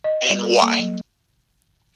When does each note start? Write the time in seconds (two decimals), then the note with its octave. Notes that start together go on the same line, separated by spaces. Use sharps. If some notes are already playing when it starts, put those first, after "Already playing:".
0.04 D#5
0.30 G3
0.42 A4
0.62 A#3
0.79 F#3